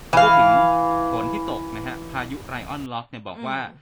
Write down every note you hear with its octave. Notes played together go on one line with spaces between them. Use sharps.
E3 F5